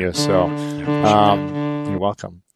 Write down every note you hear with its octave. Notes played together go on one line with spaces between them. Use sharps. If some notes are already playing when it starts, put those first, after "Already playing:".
D3
D3
D3
D3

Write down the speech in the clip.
you. So I appreciate that. um, you're welcome.